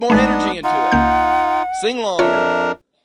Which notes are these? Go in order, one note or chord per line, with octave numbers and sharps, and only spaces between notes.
A1 G#3 A3 B3 D4 D#4
D#4 F4 F#5
C#2 A#3 G6
F2 D4 F4 A#4 C#5 E5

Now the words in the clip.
more energy into it. Sing longer.